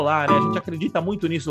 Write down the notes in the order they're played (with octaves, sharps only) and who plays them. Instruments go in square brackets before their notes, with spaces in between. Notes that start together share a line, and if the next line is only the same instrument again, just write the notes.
[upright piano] A2 F#3 B5 D6